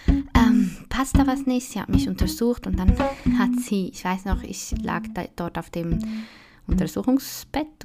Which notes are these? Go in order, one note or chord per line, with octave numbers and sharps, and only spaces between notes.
C#4
B3
C#4
C#4
D#4
E4
B3
C#4
B3
B3
A3
A3
F#3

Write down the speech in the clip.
ähm, passt da was nicht. Sie hat mich untersucht und dann hat sie, ich weiß noch, ich lag da, dort auf dem Untersuchungsbett